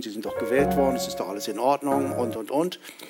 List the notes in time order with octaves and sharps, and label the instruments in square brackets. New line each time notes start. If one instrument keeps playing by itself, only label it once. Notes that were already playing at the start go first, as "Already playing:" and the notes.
[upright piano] C5
A#4 C#5
[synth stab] C#2 C#3 F#3 C#4 F4 [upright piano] F5
[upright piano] F#5
C#5 F5
[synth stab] G#2 F3 G#3 D#4 [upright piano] C#5 F5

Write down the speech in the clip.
sie sind doch gewählt worden, es ist doch alles in Ordnung und, und, und.